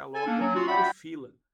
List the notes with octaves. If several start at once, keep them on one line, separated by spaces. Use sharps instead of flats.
A4 G#5
A#3 C#4 D4
F#3
F4 F#4
D5 E5 F#5 G5 B5